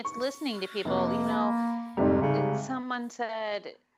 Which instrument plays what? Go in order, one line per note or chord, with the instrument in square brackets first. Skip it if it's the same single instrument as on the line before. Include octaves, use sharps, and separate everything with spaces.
[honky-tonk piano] C#6
[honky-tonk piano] F1 [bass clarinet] A#3
[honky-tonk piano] B5
[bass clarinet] F2 [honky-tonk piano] G#2 C3 G3
[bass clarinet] C#3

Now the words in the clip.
It's listening to people. You know, someone said,